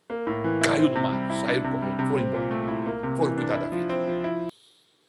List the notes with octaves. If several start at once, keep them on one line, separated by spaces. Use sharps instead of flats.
A#3
A2
E3
E4
C4
C3
G3
E4
D4
C3
G3
C3
C4
A#2
A3
E4
A#3
C3
E3
D4
E4
F3
C4
F3
E4